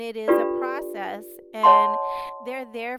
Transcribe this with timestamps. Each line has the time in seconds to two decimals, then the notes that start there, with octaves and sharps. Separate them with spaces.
0.28 D4 F4 G4 A4 B4 D5
1.63 C#5 D#5 F#5 A5 C6